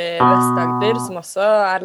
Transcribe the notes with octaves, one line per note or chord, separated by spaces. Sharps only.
B2